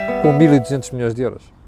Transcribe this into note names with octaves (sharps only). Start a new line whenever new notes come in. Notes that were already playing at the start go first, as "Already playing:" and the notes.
Already playing: G3 E5
B3
B3
B3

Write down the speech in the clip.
com 1.200 milhões de euros?